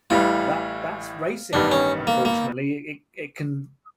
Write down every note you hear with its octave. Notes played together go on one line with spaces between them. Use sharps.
A1 A2 E3 G3 F4
A1 G2 D#3 G3 B3 D4
C#4
A#3
A#3